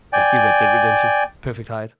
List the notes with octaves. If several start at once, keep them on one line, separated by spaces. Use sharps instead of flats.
D5 G5 G#5